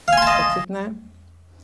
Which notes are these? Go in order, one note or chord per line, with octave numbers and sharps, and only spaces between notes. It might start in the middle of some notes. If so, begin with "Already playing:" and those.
D#5 F5 G#5 A5 C6